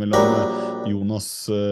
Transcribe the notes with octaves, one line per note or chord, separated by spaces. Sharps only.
A#1 F#3 G3 A#4 B5